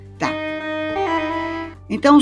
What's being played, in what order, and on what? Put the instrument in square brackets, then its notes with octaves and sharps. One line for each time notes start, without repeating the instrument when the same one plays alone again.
[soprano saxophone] D#4
D#4
G4
E4
D#4
E4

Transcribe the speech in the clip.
tá? Então,